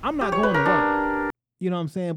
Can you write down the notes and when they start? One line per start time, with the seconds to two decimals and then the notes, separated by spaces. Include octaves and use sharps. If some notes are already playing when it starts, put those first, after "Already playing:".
0.21 G4
0.32 C#5
0.43 B4
0.54 A#4
0.65 D4